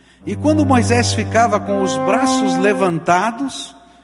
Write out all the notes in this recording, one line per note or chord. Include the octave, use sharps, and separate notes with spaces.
G2
C4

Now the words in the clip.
E quando Moisés ficava com os braços levantados,